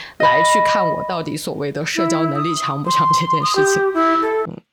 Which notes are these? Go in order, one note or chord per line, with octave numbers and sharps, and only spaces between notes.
D#5 B5
E4
D#6
C6
D#6
G4
E4
A4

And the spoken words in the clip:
来去看我到底所谓的社交能力强不强这件事情。嗯，